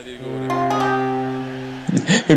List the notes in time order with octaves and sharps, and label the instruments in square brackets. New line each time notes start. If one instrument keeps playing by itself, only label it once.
[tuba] C3
[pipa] F4
G#4
G4
[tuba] C3